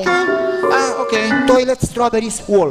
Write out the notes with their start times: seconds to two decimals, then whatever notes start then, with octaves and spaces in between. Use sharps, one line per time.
0.06 C#6 F6 A6
0.28 F#4 G4 E5
0.63 A#4 C#5 C6 D6
1.15 A6
1.31 B3 C#4 G#5 F#6 B6